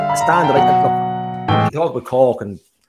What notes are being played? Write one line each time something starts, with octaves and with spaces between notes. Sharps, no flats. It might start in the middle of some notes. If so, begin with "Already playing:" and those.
Already playing: D3 G3 E5 F5
B5
A#5
A5
G5
B2 F#3 F#5
A2 E3 G#3 G5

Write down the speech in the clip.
the standard. Look, we can talk about Cork and